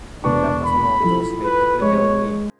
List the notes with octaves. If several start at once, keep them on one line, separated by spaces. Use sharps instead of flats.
E1 D4 B4 C#6
B5
F3 E4 A4
B4
G#3 C#5